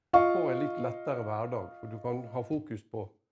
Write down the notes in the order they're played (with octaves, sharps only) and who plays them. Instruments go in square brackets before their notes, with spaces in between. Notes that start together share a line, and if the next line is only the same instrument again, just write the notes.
[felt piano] F4 D#5 F5 C#6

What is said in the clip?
får en litt lettere hverdag. For du kan ha fokus på